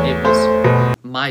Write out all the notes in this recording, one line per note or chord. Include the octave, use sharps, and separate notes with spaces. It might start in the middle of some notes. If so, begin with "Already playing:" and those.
Already playing: E2 A3 C#5
A3 C5
B2